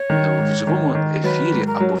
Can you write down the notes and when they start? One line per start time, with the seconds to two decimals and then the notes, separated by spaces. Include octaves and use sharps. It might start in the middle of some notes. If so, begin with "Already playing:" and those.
Already playing: C#5
0.10 D#3
0.38 G#2
0.67 D#3
0.95 D#3
1.24 F#3 B4
1.52 G#2
1.67 A#4
1.80 F#3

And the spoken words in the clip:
ну, в живому ефірі або в